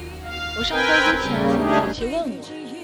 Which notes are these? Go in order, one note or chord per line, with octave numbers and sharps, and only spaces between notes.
F5
C4 A#4 B4 G5 G#5
C#3 G3
G3 A3 D4 D#4 G4 G#4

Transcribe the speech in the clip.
我上飞机前，小七问我